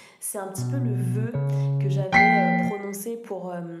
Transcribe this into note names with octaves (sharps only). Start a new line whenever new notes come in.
B2
C#3 C#5
F3 A#3 G5 B6 C7